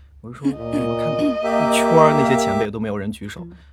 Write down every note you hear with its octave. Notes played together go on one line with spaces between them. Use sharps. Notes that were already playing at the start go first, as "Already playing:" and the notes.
A#2 D#5
A#3 G4 E5